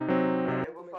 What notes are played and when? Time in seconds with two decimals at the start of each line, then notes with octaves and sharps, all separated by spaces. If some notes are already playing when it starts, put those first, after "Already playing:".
Already playing: C3 D#4
0.08 F#3 C4
0.48 C3